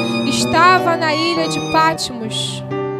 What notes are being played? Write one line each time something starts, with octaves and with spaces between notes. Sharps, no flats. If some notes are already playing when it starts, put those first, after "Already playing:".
Already playing: A#2 D#6
B2
C#6
E3
D#3 D#6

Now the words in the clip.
estava na ilha de Pátimos